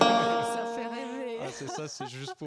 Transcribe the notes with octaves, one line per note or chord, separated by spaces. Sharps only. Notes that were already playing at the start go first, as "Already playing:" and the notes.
A#3